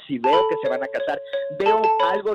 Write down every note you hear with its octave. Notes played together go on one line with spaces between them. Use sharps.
A5
A4 B5
C#5
C#5
C#5
A4 A5
A5
C#5 B5